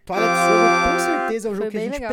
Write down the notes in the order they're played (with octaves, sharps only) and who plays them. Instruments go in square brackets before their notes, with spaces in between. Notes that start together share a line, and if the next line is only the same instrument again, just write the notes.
[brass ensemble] F3 [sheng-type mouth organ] C4 F4 G4 [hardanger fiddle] D6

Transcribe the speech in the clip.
Twilight Struggle com certeza é um Foi jogo que a gente legal.